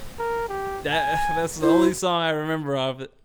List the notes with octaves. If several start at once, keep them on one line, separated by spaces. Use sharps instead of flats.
A#4
G4
G#5
E4 C5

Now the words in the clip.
That that's the only song I remember of it.